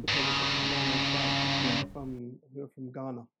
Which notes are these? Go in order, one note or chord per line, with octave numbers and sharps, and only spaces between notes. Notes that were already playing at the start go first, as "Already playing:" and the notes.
G2 C#3